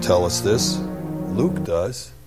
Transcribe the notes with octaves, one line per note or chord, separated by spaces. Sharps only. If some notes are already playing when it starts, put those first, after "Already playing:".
Already playing: A#2 F3
F2 D#3 F#3